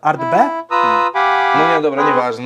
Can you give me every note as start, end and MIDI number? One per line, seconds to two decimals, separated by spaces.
0.18 0.59 64
0.71 1.07 65
0.71 1.07 71
0.71 1.07 82
0.71 1.07 87
0.71 1.07 88
1.15 1.76 67
1.15 1.76 77
1.15 1.76 78
1.15 1.76 80
1.15 1.76 83
1.15 1.76 86
1.97 2.19 60
1.97 2.19 68
1.97 2.19 71